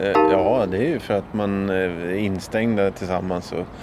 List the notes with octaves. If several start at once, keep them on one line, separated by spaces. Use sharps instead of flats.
D#4 G4 A#4 F5 A5 B5